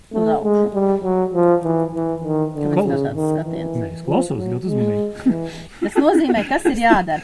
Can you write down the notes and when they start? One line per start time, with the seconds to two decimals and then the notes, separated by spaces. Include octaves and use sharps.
0.13 A3
0.43 G#3
0.73 G3
1.03 F#3
1.34 F3
1.63 E3
1.94 E3
2.24 D#3
2.55 D3
2.84 C#3
3.15 D#3
3.44 E3
4.05 F3
4.35 F#3
4.66 G#3
5.26 E3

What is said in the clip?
uz augšu. Kāpēc tev Kolosāli. tāds skatiens? Nē, es klausos ļoti uzmanīgi. Tas nozīmē, kas ir jādara.